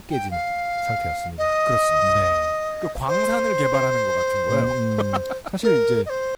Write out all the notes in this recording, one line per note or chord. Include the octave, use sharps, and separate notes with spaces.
G5
F5
D#5
C5
A#4
D#5
C5